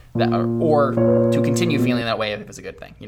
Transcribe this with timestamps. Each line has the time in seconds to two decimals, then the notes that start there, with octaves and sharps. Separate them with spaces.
0.15 A#2
0.97 A#2 C#5
1.07 B4
1.17 C#5
1.78 B2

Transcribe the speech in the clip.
That or, or to continue feeling that way if it was a good thing, you